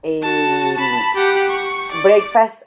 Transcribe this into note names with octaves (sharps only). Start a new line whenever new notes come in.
F#4 A5
A5 B5
G4 F#5
C#6
D5